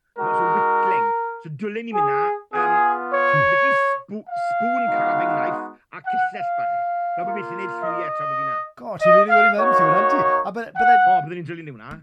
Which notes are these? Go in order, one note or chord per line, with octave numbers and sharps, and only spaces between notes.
G#3 D#4 F#4 A#4
G#4
B3 F4 G#4
C#5
F5
G#3 B3 D#4 F#4
F#5
F5
A#3 F4
D#5
D#5
F5
A#3 D#4 F#4 C#5
F#5